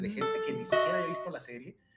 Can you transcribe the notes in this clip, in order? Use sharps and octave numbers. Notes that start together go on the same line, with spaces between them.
A4
F#4 D#5 E5